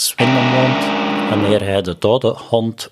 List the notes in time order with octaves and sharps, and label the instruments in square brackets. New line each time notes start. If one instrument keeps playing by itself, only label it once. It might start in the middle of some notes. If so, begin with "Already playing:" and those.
[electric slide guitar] G#3 C#4 D4 A#4 E5 G5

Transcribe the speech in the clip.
Swindon woont. Wanneer hij de dode hond